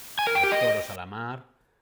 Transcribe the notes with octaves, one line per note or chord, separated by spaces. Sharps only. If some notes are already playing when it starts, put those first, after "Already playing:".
G#5
A#4
G5
G4
D#5